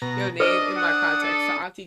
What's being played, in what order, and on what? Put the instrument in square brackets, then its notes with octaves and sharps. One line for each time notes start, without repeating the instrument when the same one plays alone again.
[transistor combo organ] B2 A#5
[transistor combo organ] D4 D#6 [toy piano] B4 C5 [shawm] D#5
[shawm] F#5
A4